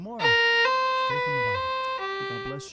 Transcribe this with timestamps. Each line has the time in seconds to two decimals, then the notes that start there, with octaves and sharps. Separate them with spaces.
0.20 A#4
0.65 C5
1.11 B4
1.55 C5
2.00 G4